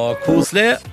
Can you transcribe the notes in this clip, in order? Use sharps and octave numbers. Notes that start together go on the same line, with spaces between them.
C#5
E3 G#3 C#4 B4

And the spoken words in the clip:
koselig.